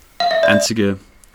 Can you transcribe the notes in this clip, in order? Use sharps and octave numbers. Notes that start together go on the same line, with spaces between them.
F5
E5
D5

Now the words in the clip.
Einzige,